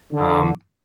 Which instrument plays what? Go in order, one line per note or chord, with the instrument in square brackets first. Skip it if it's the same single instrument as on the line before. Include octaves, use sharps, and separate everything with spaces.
[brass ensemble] D3